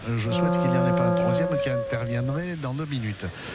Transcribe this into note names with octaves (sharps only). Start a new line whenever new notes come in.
F3 C#5